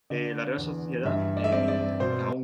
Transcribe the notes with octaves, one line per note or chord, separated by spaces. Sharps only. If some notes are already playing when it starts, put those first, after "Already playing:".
D3 D5
E2
G2 E5
D5
E5
C4 D5
D5
B2 C5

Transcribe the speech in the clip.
eh, la Real Sociedad eh, a un